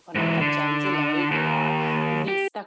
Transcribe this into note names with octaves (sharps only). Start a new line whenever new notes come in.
G#2 E3
D3
D#2
G4